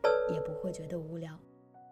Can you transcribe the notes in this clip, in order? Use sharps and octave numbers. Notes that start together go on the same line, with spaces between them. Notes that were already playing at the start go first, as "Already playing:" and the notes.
A4 B4 C#5 D5 A5 E6